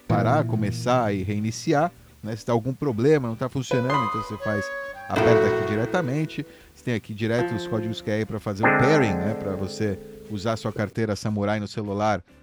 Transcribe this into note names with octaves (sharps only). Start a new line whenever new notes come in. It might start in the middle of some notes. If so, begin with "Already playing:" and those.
A#2 E3
B4
B5 C6 D#6
C#5
G5
A#1 A2 E4 F#4 A4
B4
F3
D3 G#3 C4 D4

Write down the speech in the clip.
Parar, começar e reiniciar, né? Se está algum problema, não está funcionando, então você faz aperta aqui diretamente. Você tem aqui direto os códigos QR para fazer o pairing, né? Para você usar sua carteira Samurai no celular